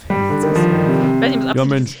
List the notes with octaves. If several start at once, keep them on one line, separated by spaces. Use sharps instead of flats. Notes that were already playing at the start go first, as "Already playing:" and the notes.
G3
D3
D#3
F3
D#3
C3
C3